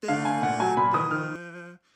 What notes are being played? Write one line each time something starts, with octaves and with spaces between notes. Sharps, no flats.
D3 F5
D3 G#5
A#2 F#5
F#3 G#5
A#2 B5
D#3 D#6
D#3 F6